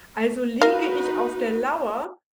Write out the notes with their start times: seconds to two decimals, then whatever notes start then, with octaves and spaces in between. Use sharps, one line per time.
0.61 D#4 F#4 A#4 B4 F5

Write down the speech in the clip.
Also liege ich auf der Lauer